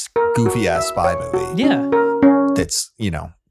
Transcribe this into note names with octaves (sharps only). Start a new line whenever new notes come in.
A#4
F#4
E5
C#5
F#4
C#4
A#4
C#4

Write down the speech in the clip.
goofy ass spy movie yeah. that's you know